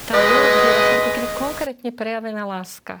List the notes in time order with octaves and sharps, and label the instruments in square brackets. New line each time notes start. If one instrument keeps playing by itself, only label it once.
[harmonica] G#3 B4 D#5